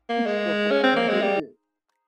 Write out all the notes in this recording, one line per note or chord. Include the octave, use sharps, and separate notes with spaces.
A#3
G#3
C#4
C4
A#3
G#3
G3